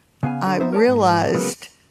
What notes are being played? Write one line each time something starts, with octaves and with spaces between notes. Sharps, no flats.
C#3 B3 F5 G#5
D3
B3 D#4 C5 E5
A#4 C#5 D5 A5
G#2
C#3 F#3 G#3 A#3 B3